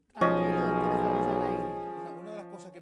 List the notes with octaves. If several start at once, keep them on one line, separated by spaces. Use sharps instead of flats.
B1 F3 C#4 G#4 D#5